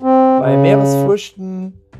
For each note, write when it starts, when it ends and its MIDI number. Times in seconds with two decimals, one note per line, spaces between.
0.03 0.38 60
0.39 1.06 49